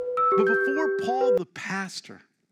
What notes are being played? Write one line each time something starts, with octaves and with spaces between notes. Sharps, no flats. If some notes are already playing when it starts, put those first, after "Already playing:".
Already playing: B4
E6
G4
G6
G4
B4